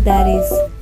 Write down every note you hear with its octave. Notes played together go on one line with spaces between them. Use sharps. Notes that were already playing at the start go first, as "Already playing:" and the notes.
G5
F#5
E5
D5
D5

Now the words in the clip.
that is